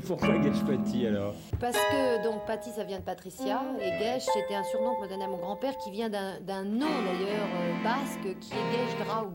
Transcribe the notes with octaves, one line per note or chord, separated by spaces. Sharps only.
E2 G#3 A3 C#5 D5
G#4 D#5 B5
C4
E5
C5 A5
F#3 A#3 C4 F#4 G4
F3 A3 B3 C4 D4 E4
C3 E3 G#3 A#3 C4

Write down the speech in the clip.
pourquoi Gage Paty alors? Parce que donc Patty ça vient de Patricia et Gesh c'était un surnom que me donnait mon grand-père qui vient d'un d'un nom d'ailleurs euh, basque qui est Geshdra ou